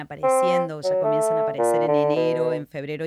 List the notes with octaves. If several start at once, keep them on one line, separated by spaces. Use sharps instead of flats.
C4
F#3
A3
A#2
D3
B2